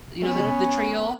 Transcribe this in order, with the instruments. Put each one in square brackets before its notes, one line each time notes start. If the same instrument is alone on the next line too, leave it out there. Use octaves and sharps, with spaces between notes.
[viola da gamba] B3 [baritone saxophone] C#4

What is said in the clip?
You know, the, the trio.